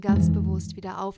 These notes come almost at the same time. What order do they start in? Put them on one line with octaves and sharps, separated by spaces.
G#3 F2 G#2 E3